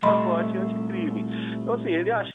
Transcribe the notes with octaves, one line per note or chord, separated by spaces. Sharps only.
C2 A#2 A3 D#5 B5 C6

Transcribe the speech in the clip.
pacote anticrime. Então, assim, ele acha